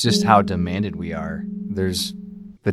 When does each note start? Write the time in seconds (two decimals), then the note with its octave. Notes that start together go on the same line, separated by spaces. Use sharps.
0.07 F#3 G#3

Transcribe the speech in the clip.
just how demanded we are. There's the